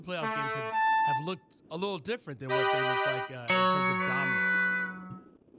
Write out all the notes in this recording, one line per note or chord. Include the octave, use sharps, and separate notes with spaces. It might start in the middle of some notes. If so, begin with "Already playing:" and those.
A3
A5
G4 D#5 G5 B5 F#6
F#3 C#5
B4